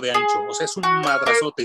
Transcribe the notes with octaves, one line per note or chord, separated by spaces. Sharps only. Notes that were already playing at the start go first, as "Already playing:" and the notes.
G#4
F#4
C#5 F6
A#3 A#4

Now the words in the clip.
de ancho. O sea, es un madrazote